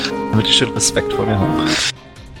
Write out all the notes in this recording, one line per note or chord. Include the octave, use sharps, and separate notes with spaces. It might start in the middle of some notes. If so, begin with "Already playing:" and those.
Already playing: C#3 G#3 C4
A#4
G#4
G4
F4
F2 D#3 A#3 D#4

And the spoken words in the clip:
Damit die schön Respekt vor mir haben.